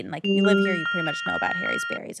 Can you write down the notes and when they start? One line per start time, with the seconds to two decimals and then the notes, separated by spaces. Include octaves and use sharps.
0.24 G3 F7
0.45 F6
0.65 A#6
0.86 F6
1.06 F7
1.26 F6
1.46 A#6
1.66 F6